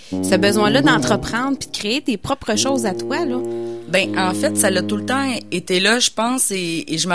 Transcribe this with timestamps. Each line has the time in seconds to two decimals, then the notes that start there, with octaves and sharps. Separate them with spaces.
0.11 F#2
0.29 G#2
0.47 A#2
0.65 C#3
0.83 D#3
1.00 B2
2.54 G#2
2.61 A#2
4.04 G#2